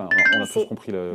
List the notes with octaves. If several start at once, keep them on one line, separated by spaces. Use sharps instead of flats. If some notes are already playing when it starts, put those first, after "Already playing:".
A6
C7
G6
F#7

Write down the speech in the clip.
On, a tous compris le.